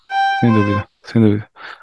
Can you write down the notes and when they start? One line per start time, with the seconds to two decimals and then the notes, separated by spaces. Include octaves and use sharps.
0.11 G5
0.49 C5